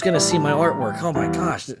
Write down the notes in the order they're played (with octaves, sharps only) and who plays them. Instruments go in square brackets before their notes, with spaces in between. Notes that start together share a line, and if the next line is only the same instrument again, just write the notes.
[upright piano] E5
A2 E3 G3 D5
A5
A#5
A#5
G5
E2 E3 G3 F5